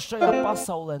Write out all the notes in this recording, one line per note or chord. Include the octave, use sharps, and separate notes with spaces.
F4
A3
C4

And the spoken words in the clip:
šajā pasaulē